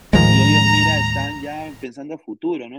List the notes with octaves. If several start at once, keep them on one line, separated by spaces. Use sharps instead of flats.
D#2 A2 D#3 F3 G#3 A#5